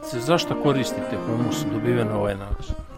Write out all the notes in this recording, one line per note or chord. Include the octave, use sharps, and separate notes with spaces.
D#4
F4
D#4
D4
A#3
G#3
A#3
C4
C4
F3
D#3
D3
D3
F3
G#3